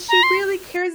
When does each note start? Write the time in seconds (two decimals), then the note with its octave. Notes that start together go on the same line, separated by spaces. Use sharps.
0.09 A#5
0.23 C6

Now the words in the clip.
she really cares